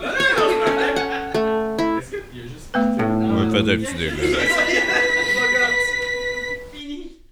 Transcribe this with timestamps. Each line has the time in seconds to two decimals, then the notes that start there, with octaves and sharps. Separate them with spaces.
0.20 C#5
0.38 A4
0.67 C#4
0.96 F#5
1.34 A3
1.79 E4
2.74 A3 B3 B4
2.99 A2
4.40 B4 B6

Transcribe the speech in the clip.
Non, non, non, je m'appelle. Est-ce qu'il a juste quitté? Non, On va non, faire un non. petit dégât. Pas grave. Fini.